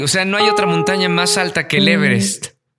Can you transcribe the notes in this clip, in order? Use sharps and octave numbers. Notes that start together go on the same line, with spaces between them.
G#4
G3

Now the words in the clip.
O sea, no hay otra montaña más alta que el Everest.